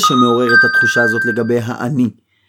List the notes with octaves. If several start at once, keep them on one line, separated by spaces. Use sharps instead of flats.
D#6
G6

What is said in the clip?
שמעורר את התחושה הזאת לגבי האני.